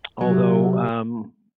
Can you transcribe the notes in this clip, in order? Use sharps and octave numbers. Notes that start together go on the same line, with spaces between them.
C3 F#3